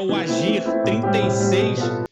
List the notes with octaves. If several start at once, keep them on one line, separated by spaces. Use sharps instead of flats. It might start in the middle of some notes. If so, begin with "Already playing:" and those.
E3
A3 C4 E4
E3
A3 C4 E4
A2
G3 C4 G4
A2
G3 C4 G4
B2
B3 F4 A4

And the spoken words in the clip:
o Agir 36,